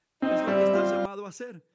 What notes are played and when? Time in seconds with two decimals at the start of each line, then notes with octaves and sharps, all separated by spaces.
0.22 C4 D#4
0.48 G3 E4
0.73 G3 F4